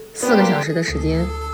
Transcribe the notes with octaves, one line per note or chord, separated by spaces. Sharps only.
B3 D4 G4 C5
B3
A#3